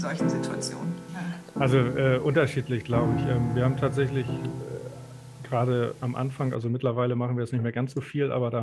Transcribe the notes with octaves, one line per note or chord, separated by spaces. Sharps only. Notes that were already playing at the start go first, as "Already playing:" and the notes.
C3 E3 A3 C4
D#2 C#3 E3 A3
E1 D#2 C#3 E3
C3 E3